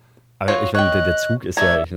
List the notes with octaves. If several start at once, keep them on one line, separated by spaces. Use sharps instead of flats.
F#3 F4 C#5
C#5 D#5 G5 F#6
A3 C#5 D5 E5 A#5 G#6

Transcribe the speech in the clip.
aber ich meine, der, der Zug ist ja, ich,